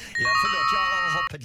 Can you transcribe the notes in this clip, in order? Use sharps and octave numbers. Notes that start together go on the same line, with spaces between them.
A#6
C#6
D#6
E6